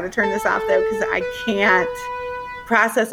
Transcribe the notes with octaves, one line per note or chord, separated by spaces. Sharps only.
A4
B4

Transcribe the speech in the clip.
to turn this off though because I can't process